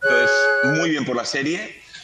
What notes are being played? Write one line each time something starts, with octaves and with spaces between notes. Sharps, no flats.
G#4 C#5 F#6